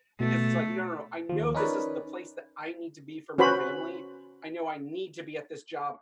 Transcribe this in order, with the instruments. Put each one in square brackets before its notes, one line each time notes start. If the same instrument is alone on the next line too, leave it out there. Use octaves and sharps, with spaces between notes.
[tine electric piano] B2 [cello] A3
[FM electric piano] D#2 F3
C#4 D#4 A#4 B4 C#5 D5
[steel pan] C#4 F#4 B4 C5 B5